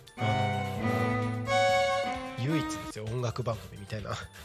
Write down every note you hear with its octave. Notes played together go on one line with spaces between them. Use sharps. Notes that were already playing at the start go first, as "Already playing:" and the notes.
C3 F#5
A2 B3
C#5 F#5
C4
D#4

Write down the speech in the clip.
あのー唯一ですよ音楽番組みたいな。